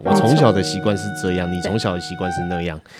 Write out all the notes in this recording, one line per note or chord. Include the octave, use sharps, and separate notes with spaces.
D#3 F#3 A#3 G5
F#5
G5
F#5
G5